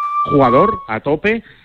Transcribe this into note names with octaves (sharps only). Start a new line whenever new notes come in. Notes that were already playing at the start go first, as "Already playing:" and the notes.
Already playing: D6
C#6